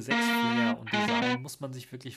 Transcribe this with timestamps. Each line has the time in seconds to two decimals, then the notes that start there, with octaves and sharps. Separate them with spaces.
0.11 A#3
0.94 G#3
1.08 A#3
1.22 B3